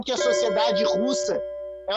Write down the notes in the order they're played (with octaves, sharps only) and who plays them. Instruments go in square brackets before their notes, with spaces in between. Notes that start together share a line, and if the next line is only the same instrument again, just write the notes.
[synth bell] F#4 D5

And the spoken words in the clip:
que a sociedade russa é